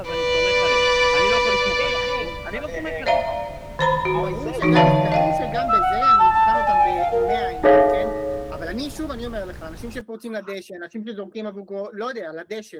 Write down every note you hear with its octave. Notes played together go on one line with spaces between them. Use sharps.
B4 D5
C5 D5 E5 F5 A#5
D#3 C5 A#5 B5
F#4
E3 D#4 F#4
D3 C#5 D5 E5 F5 A5
D#5 F5 G5
F5
E6
F#5
E6
A5
A5
D5
G#5
G5
F5
A#4
F#5
D#4 G#4 A4 C#5 E5 F5